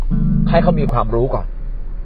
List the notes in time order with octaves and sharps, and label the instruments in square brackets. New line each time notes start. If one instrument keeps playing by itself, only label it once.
[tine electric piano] D3 F3 G3 A3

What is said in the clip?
ให้เขามีความรู้ก่อน